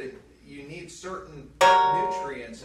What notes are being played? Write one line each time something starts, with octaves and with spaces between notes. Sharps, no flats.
G3 F#4 A#4 C#5